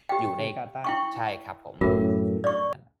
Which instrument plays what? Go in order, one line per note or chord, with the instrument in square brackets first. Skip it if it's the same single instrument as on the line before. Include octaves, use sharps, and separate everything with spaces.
[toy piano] G4 G5
E4 G5 C#6
[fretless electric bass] F#2 A2 [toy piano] F4 A#4
[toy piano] D5 C#6